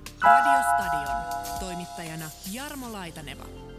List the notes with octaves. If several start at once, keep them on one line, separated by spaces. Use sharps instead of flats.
F5 G#5 B5 E6 F#6